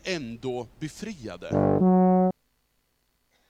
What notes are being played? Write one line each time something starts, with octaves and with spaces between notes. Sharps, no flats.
G1
F#3